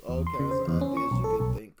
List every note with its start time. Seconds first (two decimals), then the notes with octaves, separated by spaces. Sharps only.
0.09 E2
0.27 C6
0.39 C#3
0.51 C5
0.68 E2
0.81 C#4
0.97 C#6
1.11 B1
1.24 A4
1.40 B1